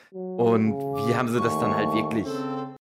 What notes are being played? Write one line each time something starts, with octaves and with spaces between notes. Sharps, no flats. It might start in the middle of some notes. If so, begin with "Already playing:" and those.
F#3
C#3
D6
D#2 A3 C#6
C#3 C4 A4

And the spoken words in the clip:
Und wie haben sie das dann halt wirklich